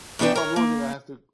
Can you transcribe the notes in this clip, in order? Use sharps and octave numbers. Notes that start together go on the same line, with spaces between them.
F#2 E3 B3 D4 G5
A#4 C#5
A#3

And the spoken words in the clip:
if I'm losing, I have to